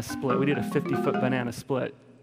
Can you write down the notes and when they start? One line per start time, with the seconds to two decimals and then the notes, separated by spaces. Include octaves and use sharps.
0.09 B3 D4
0.30 F3 G3 G4
0.51 G#3 B3
0.72 F3
0.86 F4
0.93 G#3 B3 F#4
1.04 G4
1.14 G3 G#3 G#4